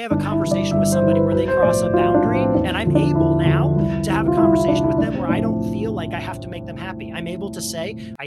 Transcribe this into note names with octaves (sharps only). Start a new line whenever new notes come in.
G1 D4
E4
G2 E3
D5
G1 E5
C5
G2 E3
B4
B1 B4
C5
A2 F3 D5
B1 F4
D4
A2 F3
C4
E2 D4
D3 F3
D4
E2 E4
D3 F3
C2 E4
C3 E3
F4
C2 E4
E4
C3 E3 D4
E4
A1 D4
C4
A2 F3 D4